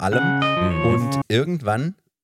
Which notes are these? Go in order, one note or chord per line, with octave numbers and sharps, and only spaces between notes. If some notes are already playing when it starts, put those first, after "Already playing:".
C#3 F#5
D#5
F3
C#5
C#3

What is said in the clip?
allem. Und irgendwann